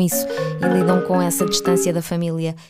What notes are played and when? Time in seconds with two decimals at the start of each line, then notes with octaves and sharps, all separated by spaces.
0.11 A#3 C#4 C#5
0.30 A#4
0.37 D#3 C5
0.63 A#3 C#4 C5
0.71 A#4
0.81 G#4
0.89 G3 A#4
1.14 C#4
1.40 G3 G#4
1.65 C#4 G4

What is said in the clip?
isso e lidam com essa distância da família